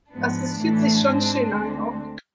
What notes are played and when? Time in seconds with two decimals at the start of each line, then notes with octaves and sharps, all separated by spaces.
0.13 G#2 F3 B3 D4
0.59 A2 E3 A3
1.05 G#2 G#3 C4
1.51 D2 D3 G#3 C4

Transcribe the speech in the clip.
also es fühlt sich schon schön an auch.